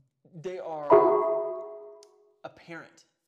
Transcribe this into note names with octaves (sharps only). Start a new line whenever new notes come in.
F#4 G#4 E5 A#5 B5